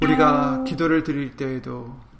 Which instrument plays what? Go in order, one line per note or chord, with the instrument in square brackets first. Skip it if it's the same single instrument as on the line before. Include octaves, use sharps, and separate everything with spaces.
[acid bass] C4